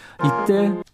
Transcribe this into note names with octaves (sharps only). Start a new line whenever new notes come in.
F3 A#3 C#4 F4 A#4
G#3
F3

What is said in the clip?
이때